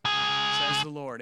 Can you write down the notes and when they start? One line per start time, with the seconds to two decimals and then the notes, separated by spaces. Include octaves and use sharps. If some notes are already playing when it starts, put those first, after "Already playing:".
0.05 C#2 G#4